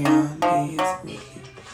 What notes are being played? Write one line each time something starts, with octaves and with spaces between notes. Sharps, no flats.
D#3
F3
F#3